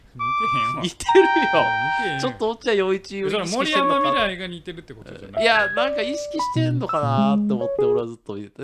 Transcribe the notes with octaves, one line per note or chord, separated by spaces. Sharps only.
D6
G5 A#5
C#5
E5
G#6
D5
B5
B2
E6
A#2
G#3
C#5
G#4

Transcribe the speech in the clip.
似てへんわ 似てるよ。ちょっと落合陽一を森山未来が似てるってことじゃなくていや、なんか意識してんのかなって思って俺はずっと見てて。